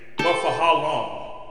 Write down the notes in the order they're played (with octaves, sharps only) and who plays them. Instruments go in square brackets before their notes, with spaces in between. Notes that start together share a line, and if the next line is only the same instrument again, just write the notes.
[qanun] G4 A5 [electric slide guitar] A4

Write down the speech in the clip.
But for how long?